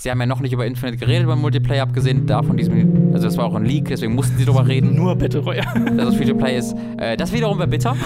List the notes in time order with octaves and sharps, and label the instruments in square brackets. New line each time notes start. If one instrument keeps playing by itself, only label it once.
[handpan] B2
B2
C#3
D#3
D#3
F#3
F3
D#3
F3
C#3
C#3
B2
B2
D#3
F#3
A#3
A#3
G#3
A#3
F#3
D#3
B2